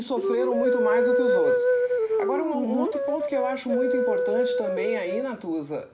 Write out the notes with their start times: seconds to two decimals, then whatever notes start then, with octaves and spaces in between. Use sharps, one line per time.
0.17 F#4
0.22 G4
0.36 F#4
0.52 C#5
0.65 B4
1.89 B4
1.99 A4
2.09 A4
2.20 G4
2.31 F#4
2.43 E4
2.53 B3
2.64 A3
2.74 B3
2.86 A4
2.93 D5
2.97 C#5
3.08 D5
3.19 D5
3.30 C#5
3.69 C#5
3.74 B4
4.63 C#5
4.77 A4
4.84 B4
5.06 C#5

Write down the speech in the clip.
sofreram muito mais do que os outros. Agora, um, um, outro ponto que eu acho muito importante também aí, Natuza,